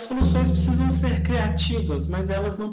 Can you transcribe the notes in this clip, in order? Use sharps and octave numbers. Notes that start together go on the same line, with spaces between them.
D#2 F3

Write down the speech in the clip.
soluções precisam ser criativas, mas elas não